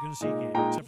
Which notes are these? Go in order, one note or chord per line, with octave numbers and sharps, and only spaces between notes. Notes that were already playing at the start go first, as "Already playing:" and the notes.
Already playing: A#5 D6
A#2 G#3 D#4
A#2 G#3 D#4 G5 A#5